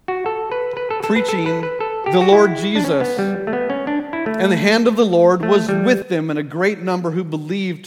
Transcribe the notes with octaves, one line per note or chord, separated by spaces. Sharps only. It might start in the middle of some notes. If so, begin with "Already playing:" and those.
F#4
A4
B4
B4
A4
A4
B4
A4
B4
B4
A4
G4
F#4
E4
D4
C#4
B3
G3
A3
B3
C#4
D4
E4
A3
A3
G3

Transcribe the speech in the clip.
preaching the Lord Jesus. And the hand of the Lord was with them, and a great number who believed